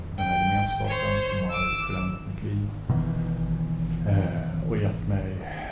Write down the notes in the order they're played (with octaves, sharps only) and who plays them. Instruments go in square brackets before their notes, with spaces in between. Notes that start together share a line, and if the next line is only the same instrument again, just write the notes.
[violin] G5
C5 C#5
D6 E6
[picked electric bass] B2 D#3 E3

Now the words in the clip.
den här gemenskapen som har förändrat mitt liv eh, och gett mig